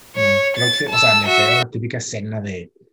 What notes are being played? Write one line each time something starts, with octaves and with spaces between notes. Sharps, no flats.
C#5
A6
A5 E6
F#4 E5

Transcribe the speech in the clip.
No, creo que, o sea, me sé la típica escena de